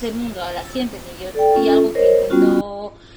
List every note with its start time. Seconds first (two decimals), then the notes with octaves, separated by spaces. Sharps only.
1.35 A4 D5 G5
1.52 C#4 F4 A4
1.95 A#4 C5 C#5 D#5
2.30 G3 B3 C#4 F4 F#4